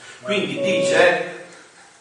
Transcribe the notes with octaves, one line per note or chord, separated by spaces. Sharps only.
B2 D#5
C#5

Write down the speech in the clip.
Quindi dice,